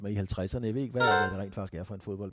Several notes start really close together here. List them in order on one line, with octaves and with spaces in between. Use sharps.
A#4 A4 F#5 C5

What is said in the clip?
med i 50'erne, jeg ved ikke, hvad, hvad det rent faktisk er for en fodbold,